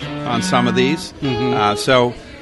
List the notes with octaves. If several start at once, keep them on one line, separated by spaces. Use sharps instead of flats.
D3
F#3
G#4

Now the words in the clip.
on some of these? Uh, so,